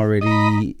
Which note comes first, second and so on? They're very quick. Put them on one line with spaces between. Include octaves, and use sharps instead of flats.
D#5 A#5 B5